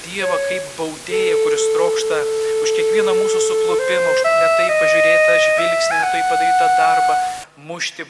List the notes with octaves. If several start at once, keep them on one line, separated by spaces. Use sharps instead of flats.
C#5
A4
A4
A4
C5
E5
D#5
E5
G#5
F#5